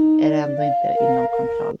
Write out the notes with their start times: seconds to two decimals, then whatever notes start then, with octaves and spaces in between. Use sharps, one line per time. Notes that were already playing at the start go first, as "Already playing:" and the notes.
Already playing: D#4
0.22 D5
0.58 F5
0.93 A#4
1.29 A#4